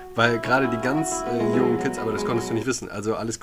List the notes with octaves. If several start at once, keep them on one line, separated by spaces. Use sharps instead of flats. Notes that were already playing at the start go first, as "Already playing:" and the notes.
Already playing: F#4
E4
C#4
F#4
E4
F#4
F#4
E4
B3
G#3
E3
F#3
F#3
B3
G#3
G#3
F#3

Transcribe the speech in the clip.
weil gerade die ganz äh, jungen Kids, aber das konntest du nicht wissen, also alles